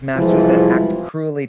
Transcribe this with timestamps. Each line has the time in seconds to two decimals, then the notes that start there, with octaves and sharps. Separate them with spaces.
0.16 C3 E3 F3 G3 G#3 E4